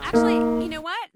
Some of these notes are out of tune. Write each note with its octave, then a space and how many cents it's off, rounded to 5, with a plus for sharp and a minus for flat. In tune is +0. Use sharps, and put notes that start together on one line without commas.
A#3 +0 D#4 +35